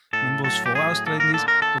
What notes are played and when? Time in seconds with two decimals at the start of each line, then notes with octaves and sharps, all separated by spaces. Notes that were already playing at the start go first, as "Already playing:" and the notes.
0.13 A2 A4
0.44 F#3 A4
0.66 G4
0.75 A2 G#4
1.06 A#3 A4
1.20 A#4
1.34 D3 A4
1.48 A#4
1.62 A4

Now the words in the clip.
wenn was voraustreten ist, da